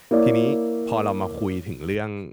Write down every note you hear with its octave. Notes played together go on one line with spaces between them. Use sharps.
A#3 E4 C#5 D5